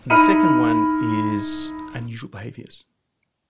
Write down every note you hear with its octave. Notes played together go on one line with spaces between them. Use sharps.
D#4 E4 B5 F6 C#7 D#7